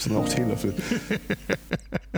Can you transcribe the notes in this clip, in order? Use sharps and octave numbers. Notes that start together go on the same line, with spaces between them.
D3 F3 A#3 C4 D4 D#5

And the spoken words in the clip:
sondern auch Teelöffel.